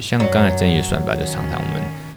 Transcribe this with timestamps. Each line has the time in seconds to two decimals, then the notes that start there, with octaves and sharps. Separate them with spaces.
0.20 F#2 F#3
1.15 D#3 C#4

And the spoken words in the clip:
像刚才争议算法，就常常我们。